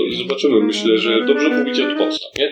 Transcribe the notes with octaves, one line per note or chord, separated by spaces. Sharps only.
F#3
F3
F#3
A#3
G#3
F#3
G#3
B3
D4
B3
B3
D4
D#4